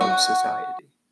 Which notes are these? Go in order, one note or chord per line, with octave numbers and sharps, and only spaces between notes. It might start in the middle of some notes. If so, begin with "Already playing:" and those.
F#4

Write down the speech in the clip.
of society.